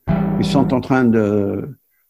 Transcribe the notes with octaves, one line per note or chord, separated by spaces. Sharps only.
G#1 E3 G3